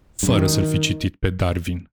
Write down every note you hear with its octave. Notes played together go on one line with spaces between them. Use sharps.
G2
F#2
D#3